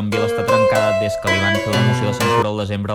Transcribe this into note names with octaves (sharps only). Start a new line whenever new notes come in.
A#3
C5
E5
E4
C#5
B2
A#2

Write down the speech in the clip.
amb Vila està trencada des que li van fer una moció de censura el desembre